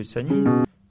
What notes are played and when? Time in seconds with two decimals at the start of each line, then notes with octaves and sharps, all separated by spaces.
0.30 C#3
0.45 B2